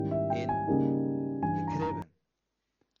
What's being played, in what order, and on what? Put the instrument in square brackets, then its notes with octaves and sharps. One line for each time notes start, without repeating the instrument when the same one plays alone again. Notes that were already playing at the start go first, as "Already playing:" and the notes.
Already playing: [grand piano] G#2 D#3 G3 C#4 E4 G5
E5
G5
G#5
C#3 G3 A#3 D#4
G2 E3 G3 G#5
A#5
A#5